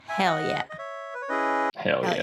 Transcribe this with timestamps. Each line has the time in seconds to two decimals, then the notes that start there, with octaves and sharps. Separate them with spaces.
0.09 E5 G#5
0.26 D#5 F#5
0.70 D#5
0.78 C#5 E5
1.14 B4
1.22 C#5
1.28 C#4 E4 G#4 B4 D#5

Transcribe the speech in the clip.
Hell yeah. Hell, Hell yeah.